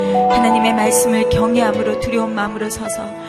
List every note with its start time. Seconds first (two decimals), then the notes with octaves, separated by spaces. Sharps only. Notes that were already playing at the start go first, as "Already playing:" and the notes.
Already playing: G3 B4
0.14 F#5
0.50 A5
0.85 A3 C4 B4
1.21 B4
1.56 D4 F#4 C5
1.74 D4 F#4